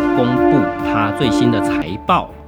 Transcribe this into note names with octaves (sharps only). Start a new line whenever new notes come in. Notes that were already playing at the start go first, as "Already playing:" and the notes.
Already playing: D4 F4
D4 F4